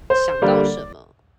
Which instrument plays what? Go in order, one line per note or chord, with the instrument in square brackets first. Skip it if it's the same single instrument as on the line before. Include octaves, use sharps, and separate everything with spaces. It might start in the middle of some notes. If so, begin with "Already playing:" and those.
[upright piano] C5
D3 G3 A#3 D5